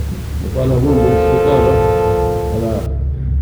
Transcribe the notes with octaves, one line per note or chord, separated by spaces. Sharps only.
A#2 F3 A4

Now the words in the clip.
مطالبون بالاستقامة على